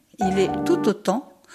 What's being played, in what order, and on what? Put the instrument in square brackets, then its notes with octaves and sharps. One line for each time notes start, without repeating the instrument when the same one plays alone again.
[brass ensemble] D3 G3 A#3 D4 [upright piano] F#5
[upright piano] F#5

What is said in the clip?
il est tout autant